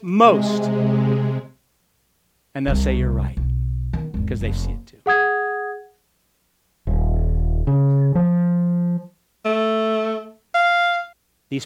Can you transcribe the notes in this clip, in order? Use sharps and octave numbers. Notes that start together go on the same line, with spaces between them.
C3 G#3
C2 C3
B1
D#3 B3
G#1 E2
F1 A#3
G#4 F#5 D#6 G#6
D#1
C#3
F3
A3
F5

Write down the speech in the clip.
most. And they'll say, You're right, because they see it too. These